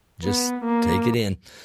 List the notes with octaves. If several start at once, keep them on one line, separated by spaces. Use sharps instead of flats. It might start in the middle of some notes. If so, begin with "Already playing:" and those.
B3
A#3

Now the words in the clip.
Just take it in.